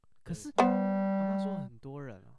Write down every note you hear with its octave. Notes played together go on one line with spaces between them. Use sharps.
G3 B3 C5